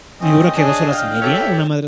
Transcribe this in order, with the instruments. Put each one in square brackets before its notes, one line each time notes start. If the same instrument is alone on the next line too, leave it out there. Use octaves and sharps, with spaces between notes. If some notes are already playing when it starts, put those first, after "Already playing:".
[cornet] A3 [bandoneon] C4 C#4 [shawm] D#5
[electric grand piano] D4 [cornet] G#4 [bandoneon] C#5 G#5 A5
[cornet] F5 [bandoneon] G5
[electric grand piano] G4 A4 C#5 [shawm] E5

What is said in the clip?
Y dura que dos horas y media, una madre.